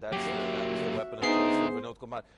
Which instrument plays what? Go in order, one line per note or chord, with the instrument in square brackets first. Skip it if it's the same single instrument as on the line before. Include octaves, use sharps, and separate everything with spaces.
[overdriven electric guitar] F#3 A#3 [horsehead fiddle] F#4 E5 [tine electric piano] G4
[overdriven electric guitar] D3 E5 [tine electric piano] B3 G#4 C7 [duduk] D#4 [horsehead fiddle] C5